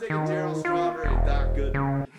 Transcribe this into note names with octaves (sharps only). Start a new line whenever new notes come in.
D#3
F4
E1
C#3